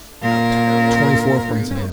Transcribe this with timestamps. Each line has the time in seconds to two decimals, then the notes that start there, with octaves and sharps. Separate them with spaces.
0.22 A#2 A#4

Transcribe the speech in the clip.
a better one. 24 points of damage.